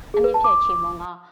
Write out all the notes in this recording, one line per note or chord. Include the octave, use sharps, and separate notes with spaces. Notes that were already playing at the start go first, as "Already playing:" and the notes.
G#4
B4
A5
D6